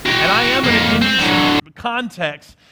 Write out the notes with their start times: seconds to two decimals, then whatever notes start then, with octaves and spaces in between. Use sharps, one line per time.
0.06 F#4 G5
0.64 F2 A#3
1.02 C4
1.18 D3 F#3